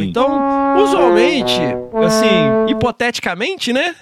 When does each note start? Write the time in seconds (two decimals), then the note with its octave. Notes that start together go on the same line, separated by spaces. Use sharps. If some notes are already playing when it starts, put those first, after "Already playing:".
0.18 C#4
0.96 F3
1.38 B2
1.94 A3